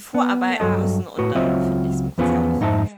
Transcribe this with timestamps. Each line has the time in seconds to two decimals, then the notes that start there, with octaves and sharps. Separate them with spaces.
0.14 B3
0.60 G2 F#3 A4 D#5
1.19 A2 F#4 B4
1.35 C#2 F#3 C4 F4 D#5 E5
2.18 E2 F3 B3 C#4 F4 G#4
2.60 F2 G#2 D#4 G#4 E5 A5